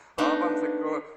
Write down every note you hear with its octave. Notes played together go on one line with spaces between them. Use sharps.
A3 B3 D4 D#4